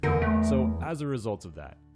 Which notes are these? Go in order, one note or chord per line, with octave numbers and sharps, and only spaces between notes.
E2 D3 A#4
A3